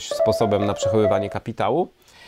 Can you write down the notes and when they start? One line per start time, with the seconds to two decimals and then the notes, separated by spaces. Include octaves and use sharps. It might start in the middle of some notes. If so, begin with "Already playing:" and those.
0.11 D5
0.20 E5
0.41 F5
0.62 D5
0.82 C#5
1.04 E5